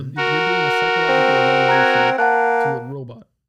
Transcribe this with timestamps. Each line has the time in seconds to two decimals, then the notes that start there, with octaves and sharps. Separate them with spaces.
0.17 F#4 A#4
1.09 C4
1.69 A#5 F#6 G#6
2.18 A#3 F#5 A5 F#6